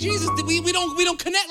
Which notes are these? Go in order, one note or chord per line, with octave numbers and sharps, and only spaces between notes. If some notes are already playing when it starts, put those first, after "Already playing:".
Already playing: G2 G3 A#3 E4
D#6
C#6